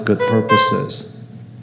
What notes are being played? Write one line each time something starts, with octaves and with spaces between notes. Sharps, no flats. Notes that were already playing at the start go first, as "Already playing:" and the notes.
B4
C5